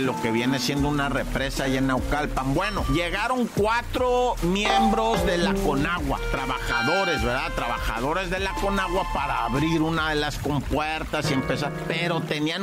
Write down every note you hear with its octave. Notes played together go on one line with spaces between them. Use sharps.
E3 A#3 D#4 E4 A5
A3 B3 D4 F#4
C#4 C5 C#5
D6
G4 G5
F3 G#4 D5
G3 G4
A#4
G5 F6
C5
A5 C6
D#3 F3 F#3 A#4 C#5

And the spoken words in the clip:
lo que viene siendo una represa allá en Naucalpan. Bueno, llegaron cuatro miembros de la Conagua, trabajadores, ¿verdad? Trabajadores de la Conagua para abrir una de las compuertas y empezar. Pero tenían